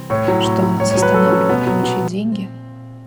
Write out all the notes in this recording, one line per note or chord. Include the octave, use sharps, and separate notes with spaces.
A2 C#5
F#3
A2
F#3
A2 C#5
C#5
F#3
B4
A2 A4
C#4
F#3
B2 B3
F#3
B2